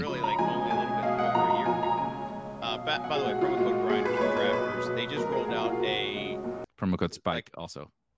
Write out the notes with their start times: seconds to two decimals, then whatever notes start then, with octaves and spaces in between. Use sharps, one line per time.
0.07 C#3 F3 G#3 B5
0.24 A#5
0.39 C#3 F3 G#3 G#5
0.71 B2 G#3 G#5
1.03 B2 G#3 F5
1.19 F#5
1.35 A#2 F3 G#3 A#5
1.50 A#5
1.66 A#2 F3 G#3 G#5
1.83 A#5
1.98 C#3 G#3 G#5
2.30 C#3 G#3
2.62 B2 F#3 F5
2.93 B2 F#3 G#5
3.04 F#5
3.15 G#4
3.26 A#2 G#3 F#4
3.41 F4
3.57 A#2 G#3 F#4
3.89 A#2 G#3 G#4
4.05 B4
4.17 B4
4.21 A#2 G#3 C#5
4.37 B4
4.53 B2 F#3 B4
4.85 B2 F#3
5.17 A#2 F3 G#3 A#4
5.32 G#4
5.48 A#2 F3 G#3 F#4
5.65 F4
5.80 C#3 G#3 F#4
5.96 F#4
6.12 C#3 G#3
6.44 A#2 F#3